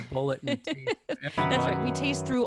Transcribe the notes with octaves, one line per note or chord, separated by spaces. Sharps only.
F#2 D#3 C#4 B4 E5 B5